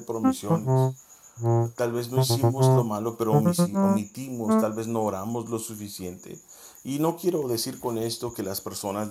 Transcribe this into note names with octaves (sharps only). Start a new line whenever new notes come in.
C4
E3
C3
A#2
C3
A#2
A#2
C3
D3
F3
F3
G3
A3